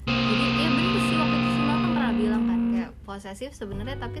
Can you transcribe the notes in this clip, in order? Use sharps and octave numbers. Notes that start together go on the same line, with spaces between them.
C3 A#3 C4 D#6